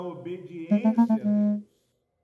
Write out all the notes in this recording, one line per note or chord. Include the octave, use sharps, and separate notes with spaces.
G#3
A3
A#3
A3
G#3